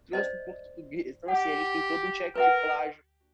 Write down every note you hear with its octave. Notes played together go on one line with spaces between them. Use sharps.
C5 D5 D#5
G4 F#5
A#4 B4 E5 F#5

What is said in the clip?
trouxe para o português. Então, assim, a gente tem todo um check de plágio